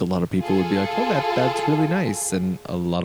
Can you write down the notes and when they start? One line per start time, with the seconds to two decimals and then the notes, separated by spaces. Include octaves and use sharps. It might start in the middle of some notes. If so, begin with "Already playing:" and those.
0.39 F4 G#4 A4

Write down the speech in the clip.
a lot of people would be like well that that's really nice. And a lot